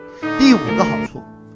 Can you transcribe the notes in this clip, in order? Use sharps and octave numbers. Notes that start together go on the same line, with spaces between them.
D3 D#4
D2 A#4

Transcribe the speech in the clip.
第五个好处，